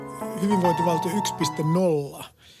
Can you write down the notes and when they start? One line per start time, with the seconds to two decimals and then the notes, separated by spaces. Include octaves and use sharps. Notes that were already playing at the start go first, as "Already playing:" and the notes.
Already playing: C#3 A3 B3 C6
0.21 A3
0.50 B2 A#5
0.64 A5
0.79 F#3 A#5
1.10 B2
1.40 D#3 B5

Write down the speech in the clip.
hyvinvointivaltio 1.0,